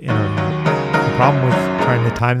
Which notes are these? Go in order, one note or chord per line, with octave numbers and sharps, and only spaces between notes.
D#2 D#3 F#3
D#2 D#3 F#3
C#2 C#3 F#3 D#4 A#4
C#2 C#3 F#3 D#4 A#4
G#1 F#2 F#3 C#4
G#1 F#2 F#3 C#4
A#1 A#2 G#3 D#4 A#4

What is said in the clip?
in or out. The problem with trying to time